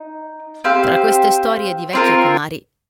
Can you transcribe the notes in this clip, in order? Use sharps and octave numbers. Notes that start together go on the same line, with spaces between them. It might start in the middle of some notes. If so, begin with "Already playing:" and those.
Already playing: D#4
C4 G4 C5 F5
C4 F4 A#4